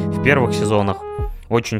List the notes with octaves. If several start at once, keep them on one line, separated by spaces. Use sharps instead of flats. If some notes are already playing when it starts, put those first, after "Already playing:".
Already playing: G2 E3 G#3
B4
G#4
G4
G#4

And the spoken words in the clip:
в первых сезонах очень